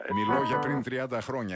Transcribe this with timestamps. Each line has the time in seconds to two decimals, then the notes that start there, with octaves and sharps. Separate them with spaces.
0.11 B5
0.29 F#3 B3 C#4
0.40 D#4
0.52 D3 B3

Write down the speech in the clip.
Έτσι. Μιλώ για πριν 30 χρόνια.